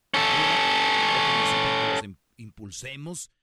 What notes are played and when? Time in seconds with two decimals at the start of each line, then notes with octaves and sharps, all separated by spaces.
0.14 C#4 A4